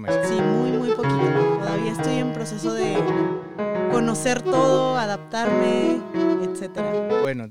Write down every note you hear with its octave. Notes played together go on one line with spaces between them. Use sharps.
E3 C#5
F#3
D#3
A4
A4
C#3
D#3 F#4
E3 G#4
E3
D#3
E4
F#4
D#3
E3 G#4
F#4
F#3
E4
G#3
F#3
D#3
F#4
D#3 E4
F#4
G#3
F#3
E4
F#3 E4
G#3
G#4
B3 A4